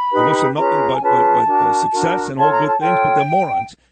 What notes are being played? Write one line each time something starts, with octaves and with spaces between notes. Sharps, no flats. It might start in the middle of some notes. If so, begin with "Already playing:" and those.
Already playing: B5
D#4 G4 B4
C#4 F4 G#4 B4 A#5
G#5
C#4 F4 G#4 B4 A5
D4 F#4 A#4
D4 F#4 A#4
F4 A4 C#5 A5
A#5
A5
F4 A4 C#5 G5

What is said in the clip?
I wish them nothing but but but uh, success and all good things. But they're morons.